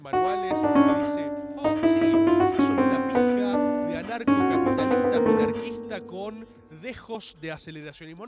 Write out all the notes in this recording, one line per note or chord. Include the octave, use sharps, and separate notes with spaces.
F#4
D#4
D4
C#4
D4
D#4
E4
E4
E4
F4
F#4
C#4
C4
B3
D4
C#4
F#4
F4
C4
C4
B3
B3
A#3
A3
A#3